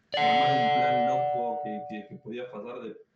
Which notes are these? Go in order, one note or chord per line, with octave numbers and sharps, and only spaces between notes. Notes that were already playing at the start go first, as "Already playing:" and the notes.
D5 F#5